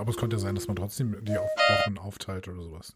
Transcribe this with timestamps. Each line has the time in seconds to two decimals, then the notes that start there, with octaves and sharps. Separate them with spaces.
0.10 F4
1.28 D#5
1.58 D5 D#5 F5